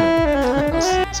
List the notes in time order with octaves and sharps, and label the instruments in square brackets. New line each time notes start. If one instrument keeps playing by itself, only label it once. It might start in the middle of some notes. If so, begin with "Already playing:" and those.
Already playing: [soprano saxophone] E4
D4
C#4
B3
C#4
D4
E4
F#4